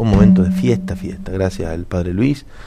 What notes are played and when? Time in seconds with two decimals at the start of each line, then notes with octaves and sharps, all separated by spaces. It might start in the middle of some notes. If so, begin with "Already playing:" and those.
0.13 F#3 G3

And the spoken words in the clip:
un momento de fiesta, fiesta. Gracias al Padre Luis